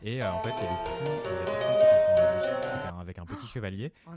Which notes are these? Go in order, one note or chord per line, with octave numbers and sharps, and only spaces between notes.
A3
A4
F3
A#4
D5
F#3
G#3
D#5
D#4
F#3
C4
D3